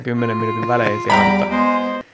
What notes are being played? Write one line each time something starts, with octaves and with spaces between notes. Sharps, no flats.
F4
E2 G3 G4 A#5 B5 D6
G#3 B3 C5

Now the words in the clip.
kymmenen minuutin välein siellä, mutta,